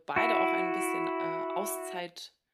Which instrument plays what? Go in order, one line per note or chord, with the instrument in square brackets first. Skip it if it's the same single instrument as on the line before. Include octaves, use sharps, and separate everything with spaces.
[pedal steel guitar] E4 F#4